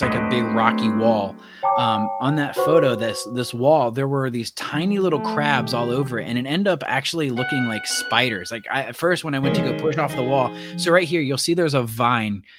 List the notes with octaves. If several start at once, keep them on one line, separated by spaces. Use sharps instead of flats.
F#3 A3 C4 D4 B4 D#5
C#5 G5 A5 A#5 D6
F#4 B4 C5 F#5 C#6
F3
A3
C3 D#3 F3 G4
F#5
F#6
D#3 F3 G#3 C#4
D#4 G#4